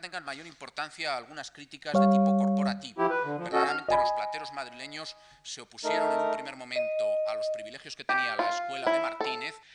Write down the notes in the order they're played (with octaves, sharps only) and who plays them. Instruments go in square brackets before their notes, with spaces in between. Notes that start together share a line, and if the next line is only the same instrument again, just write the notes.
[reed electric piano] G3 C#5 F5
[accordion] F3 E4 G4
B4
D3
F3
C#4 F#4 A4 D#5
F6
[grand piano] D#5 G#5 B5
[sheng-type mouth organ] A3 D#4 A#4
[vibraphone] D#5
[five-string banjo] G4
F4
E4
A4